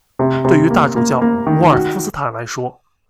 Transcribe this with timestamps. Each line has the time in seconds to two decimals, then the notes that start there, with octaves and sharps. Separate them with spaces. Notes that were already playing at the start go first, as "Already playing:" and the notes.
0.19 C3
0.45 C3
0.70 A#3
0.96 A#3
1.21 A#3
1.47 D#3
1.72 F#4